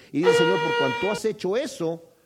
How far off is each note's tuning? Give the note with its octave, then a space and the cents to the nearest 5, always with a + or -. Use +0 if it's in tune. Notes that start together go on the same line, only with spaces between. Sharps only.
A#4 +30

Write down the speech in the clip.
Y dice el Señor, por cuanto has hecho eso,